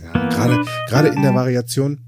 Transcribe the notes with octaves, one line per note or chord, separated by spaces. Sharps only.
E3 A#3 B3
D4 B4
D#5
D4 F4
G3 A5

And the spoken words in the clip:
Ja, gerade, gerade in der Variation.